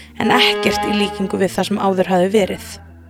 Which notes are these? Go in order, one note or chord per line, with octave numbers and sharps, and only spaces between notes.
G#3 G#4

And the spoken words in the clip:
en ekkert í líkingu við það sem áður hafi verið.